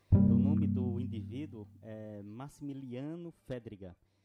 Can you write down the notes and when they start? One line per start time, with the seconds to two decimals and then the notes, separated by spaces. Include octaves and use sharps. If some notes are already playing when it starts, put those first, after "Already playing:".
0.12 G2 C3 G3 A#3